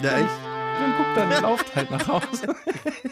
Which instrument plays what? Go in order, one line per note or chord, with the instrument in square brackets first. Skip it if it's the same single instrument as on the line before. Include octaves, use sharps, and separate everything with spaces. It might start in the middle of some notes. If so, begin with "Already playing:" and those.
Already playing: [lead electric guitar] C3
[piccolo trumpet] A4
A4
[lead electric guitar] E3
D3
C4